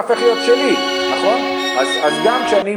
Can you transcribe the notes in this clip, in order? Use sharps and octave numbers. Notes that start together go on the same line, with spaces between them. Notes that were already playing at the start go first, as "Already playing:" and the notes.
C#4 F#4 F#6
A#6
A#3 D#4 F#4 G#6